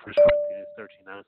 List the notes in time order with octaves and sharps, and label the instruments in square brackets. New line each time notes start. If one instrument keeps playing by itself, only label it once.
[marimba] D5